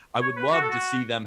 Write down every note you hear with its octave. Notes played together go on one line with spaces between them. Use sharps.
C#5
B4
F#4
A4
F#4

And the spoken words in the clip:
I would love to see them